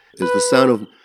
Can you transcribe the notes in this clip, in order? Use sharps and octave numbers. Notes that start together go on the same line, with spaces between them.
B4